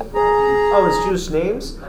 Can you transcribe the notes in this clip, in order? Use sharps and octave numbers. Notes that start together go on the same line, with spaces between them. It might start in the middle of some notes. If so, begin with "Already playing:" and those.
G#4 A#5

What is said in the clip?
Oh, it's Jewish names?